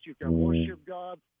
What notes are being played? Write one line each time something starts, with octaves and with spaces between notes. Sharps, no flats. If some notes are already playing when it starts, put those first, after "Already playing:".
E2